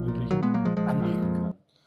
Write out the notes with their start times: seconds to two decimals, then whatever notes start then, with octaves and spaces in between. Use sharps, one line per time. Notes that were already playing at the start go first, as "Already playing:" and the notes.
Already playing: B1 F3
0.08 A#2
0.31 A#2 D#3 F#3
0.43 G#3 B3
0.53 A#1 F#3 A#3
0.65 F3 G#3
0.77 A#1 F3 G#3
1.00 A#2
1.22 F2